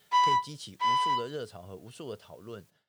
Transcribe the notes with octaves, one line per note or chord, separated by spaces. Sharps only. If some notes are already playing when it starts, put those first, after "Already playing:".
B5
B5